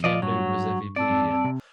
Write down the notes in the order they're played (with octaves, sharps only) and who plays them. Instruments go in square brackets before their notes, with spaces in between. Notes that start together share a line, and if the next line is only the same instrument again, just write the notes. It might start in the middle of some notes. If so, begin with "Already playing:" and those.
[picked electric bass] F3 [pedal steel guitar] F4 D5 D#5
[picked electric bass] G2 [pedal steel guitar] F#3 [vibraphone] C#6
[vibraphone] C4 A5 E6 [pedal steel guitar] D5
[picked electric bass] C3